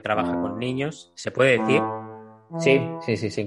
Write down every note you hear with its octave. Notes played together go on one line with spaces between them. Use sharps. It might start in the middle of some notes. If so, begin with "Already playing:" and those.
F2
A2
E3